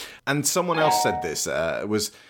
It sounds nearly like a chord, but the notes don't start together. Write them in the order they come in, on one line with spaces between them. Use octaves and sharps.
G#5 D#5 F#5 A#5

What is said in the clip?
And someone else said this uh, was